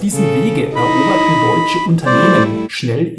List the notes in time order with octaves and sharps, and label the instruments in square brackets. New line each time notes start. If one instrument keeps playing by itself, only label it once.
[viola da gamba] C#3 A4
[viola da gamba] D#4 E4 D#5 [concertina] B5
[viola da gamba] G3 A3 E4 [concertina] C5 D5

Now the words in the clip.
diesem Wege eroberten deutsche Unternehmen schnell